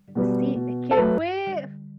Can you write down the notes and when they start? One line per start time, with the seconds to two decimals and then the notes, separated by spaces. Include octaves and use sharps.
0.15 B2 G3 B3
0.56 B2
0.91 A4
0.97 F#3 A3 B4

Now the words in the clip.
Sí, es que fue,